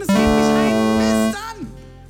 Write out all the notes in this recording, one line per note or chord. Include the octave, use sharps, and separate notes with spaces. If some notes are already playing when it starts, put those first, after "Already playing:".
G3
D3 A3
A2